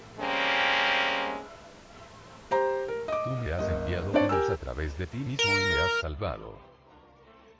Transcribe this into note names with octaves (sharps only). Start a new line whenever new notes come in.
G3 G#3 A#3 C4 C#4
G4 C5 A#5
A#4
D#5 D6
F#1 D#5
C4 D4 C#5 D5
G4 A#4 G#5 E6
A#4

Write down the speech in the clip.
Tú me has enviado tu luz a través de ti mismo y me has salvado.